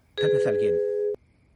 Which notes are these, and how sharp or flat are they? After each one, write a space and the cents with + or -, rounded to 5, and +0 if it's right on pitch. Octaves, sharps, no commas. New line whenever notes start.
G#4 +0 B4 +35